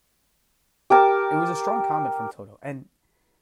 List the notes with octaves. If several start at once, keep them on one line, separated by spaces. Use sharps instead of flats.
G4 A#4 A5